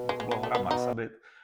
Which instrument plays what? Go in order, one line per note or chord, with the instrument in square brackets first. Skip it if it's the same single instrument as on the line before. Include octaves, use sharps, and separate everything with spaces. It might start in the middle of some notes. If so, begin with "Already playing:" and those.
Already playing: [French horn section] B2
[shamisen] G#3
G#3
G#3
A3
[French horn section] B2 [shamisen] B3
[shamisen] D#4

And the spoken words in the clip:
No, to bylo hora Marsabit,